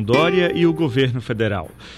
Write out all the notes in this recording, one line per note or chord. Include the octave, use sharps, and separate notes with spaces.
G4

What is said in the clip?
Dória, e o governo federal.